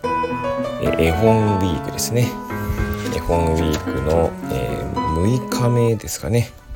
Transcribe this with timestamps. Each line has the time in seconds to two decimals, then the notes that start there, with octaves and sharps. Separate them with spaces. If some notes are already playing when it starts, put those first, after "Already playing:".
0.03 E2 B4
0.23 B4
0.30 B2
0.44 C#5
0.57 B2
0.64 D5
0.85 E2 E5
1.06 F#5
1.13 A3
1.27 A5
1.40 A3
1.47 A5
1.68 C#3
1.95 G#3
2.22 B3
2.50 G#2
2.78 G#2
3.05 B3
3.32 C#3 A5
3.60 F#2
3.87 F#2
4.14 F#3
4.42 C#3
4.68 F#3
4.96 B3 B5
5.24 G#3
5.51 B3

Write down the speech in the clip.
え絵本ウィークですね。絵本ウィークの、え6日目ですかね。